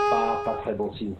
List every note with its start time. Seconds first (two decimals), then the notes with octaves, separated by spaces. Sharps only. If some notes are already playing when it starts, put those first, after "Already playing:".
Already playing: G#4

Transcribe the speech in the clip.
pas, pas très bon signe.